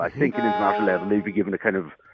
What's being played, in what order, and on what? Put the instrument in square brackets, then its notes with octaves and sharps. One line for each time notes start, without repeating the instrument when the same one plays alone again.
[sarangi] G#3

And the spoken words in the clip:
I think at international level they've been given a kind of